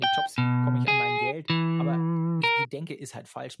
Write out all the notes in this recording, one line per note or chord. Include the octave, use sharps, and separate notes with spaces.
G5
B2
G#4
E3
A#4